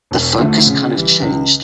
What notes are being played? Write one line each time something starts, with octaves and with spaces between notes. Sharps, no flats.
E1
D2 D3 F3 A3
C#3
E3 G3
C#2